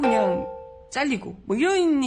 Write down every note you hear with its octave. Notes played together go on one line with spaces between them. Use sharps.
A#4 C5 G5 A5